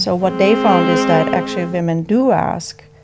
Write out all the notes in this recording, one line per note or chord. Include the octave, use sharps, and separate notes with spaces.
G#3 C4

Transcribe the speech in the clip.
So what they found is that actually women do ask,